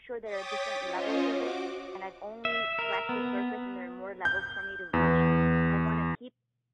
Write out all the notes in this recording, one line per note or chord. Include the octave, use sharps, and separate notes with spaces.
C#5 G5 D6 D#6 A6 B6
C#4 F4 C5 C#5 D#5
F#4 D6
E5
A#4
B3
G6
E2